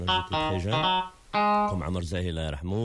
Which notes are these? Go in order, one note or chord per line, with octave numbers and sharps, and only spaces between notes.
F#3
D#3
D#3
F#3
G#3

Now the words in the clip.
J'étais très jeune, comme Amr Zahil